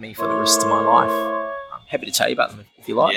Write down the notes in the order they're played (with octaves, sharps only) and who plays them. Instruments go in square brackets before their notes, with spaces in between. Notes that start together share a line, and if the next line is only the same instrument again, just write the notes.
[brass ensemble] A3 E4 C5 [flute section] A#4 C6 [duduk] C#5 [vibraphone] E5 D6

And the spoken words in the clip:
me for the rest of my life. I'm happy to tell you about them if, if you like.